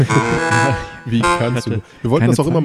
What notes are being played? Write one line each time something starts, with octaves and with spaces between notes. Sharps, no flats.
A2
A#2
E3
E3
F3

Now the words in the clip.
ja, Wie kannst du? Wir wollten das auch immer Zeit.